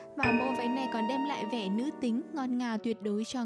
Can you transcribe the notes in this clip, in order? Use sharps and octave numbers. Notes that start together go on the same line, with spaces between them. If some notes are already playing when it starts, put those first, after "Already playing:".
G3 A#3 B3 D#4 A4 A#5 D#7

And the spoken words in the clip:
mà mẫu váy này còn đem lại vẻ nữ tính, ngọt ngào tuyệt đối cho